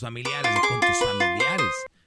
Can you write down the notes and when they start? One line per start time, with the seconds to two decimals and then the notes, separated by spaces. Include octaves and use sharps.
0.25 B4 D6
0.44 F4 D6
0.56 C6
0.63 G#4 D6
0.82 F4
1.01 B4
1.20 F4
1.40 C5 D6
1.58 C5 D#6